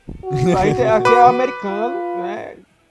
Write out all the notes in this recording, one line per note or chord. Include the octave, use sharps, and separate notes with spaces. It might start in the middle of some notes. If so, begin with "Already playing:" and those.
F#4
B4 D6
F4